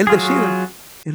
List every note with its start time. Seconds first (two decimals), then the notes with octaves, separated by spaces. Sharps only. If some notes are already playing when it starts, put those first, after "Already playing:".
0.07 G#4
0.10 F4
0.12 F#3
0.15 F#4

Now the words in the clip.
Él decida es